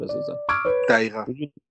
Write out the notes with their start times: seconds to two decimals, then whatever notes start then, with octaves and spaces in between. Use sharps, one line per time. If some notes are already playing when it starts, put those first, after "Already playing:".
0.09 D5
0.49 C#6 D6 E6 F6 G#6 D7
0.65 B4 C#5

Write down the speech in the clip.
بسازم. دقیقا؟